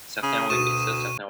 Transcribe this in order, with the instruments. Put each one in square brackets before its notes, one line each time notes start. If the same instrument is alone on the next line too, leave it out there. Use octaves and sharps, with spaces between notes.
[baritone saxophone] C#3 [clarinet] D#6
[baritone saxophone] D2 [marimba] B2 F#4 A6 [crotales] C#6 D#7 E7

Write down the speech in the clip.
certains ont aimé ça, certains